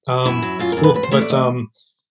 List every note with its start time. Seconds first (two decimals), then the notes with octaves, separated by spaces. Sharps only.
0.08 B2
0.25 F#2 E4
0.42 F#3
0.59 F#2 F4
0.72 F#2 A#4
0.83 B4
0.94 F#2 B4
1.03 C5
1.11 A3 C#5
1.21 D5
1.30 D#5